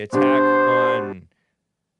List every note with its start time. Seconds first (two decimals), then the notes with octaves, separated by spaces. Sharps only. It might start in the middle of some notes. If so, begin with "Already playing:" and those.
0.12 B2 G3 D4 G4 C5